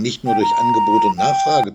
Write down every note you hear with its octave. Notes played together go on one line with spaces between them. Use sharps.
G5
A#5
G5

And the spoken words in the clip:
nicht nur durch Angebot und Nachfrage